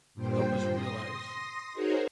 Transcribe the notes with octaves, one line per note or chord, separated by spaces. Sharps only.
G2 A#2 C5 G5
C6 D#6 A#6
D#4 F#4 G#4 A#4 C5 C#5